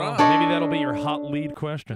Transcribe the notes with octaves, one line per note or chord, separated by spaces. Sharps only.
D4 A4 C#5 D#5